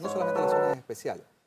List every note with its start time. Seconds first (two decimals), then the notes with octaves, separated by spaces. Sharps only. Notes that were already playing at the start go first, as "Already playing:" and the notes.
0.04 G#2 C#5
0.21 B4
0.35 D#3 F#3 A4
0.51 A4